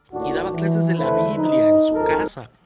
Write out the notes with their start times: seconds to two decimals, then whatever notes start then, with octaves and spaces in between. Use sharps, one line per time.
0.12 D#2 A2 D4 F#4
0.52 E3
0.97 E2 D3 A3 E4 B4 C5
1.37 D#4
1.92 G#1 F#2 F3 A4 A#4